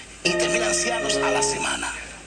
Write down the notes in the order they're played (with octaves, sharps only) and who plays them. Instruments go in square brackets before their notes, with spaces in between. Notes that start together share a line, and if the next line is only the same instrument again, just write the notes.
[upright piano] F3 [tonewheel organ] D#5
[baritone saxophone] C#3
C#3
[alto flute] A5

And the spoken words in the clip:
y tres mil ancianos a la semana.